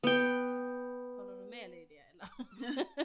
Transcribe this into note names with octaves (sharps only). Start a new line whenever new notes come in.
B3 G5